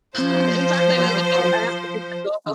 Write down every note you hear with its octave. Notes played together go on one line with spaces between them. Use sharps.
F3 C5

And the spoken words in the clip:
In fact, I'm well, making, I have to make lugaw oh.